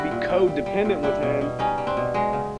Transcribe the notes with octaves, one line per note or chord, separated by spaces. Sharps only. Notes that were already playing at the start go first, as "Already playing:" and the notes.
Already playing: G3 E4 F#4
A#2
A#2
G3
G3
A#2
G3 D4 E4
B2
B2
G3 C#4 D#4
G3
C4 D4
B2
F#3 G#3
C#3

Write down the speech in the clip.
be codependent with him.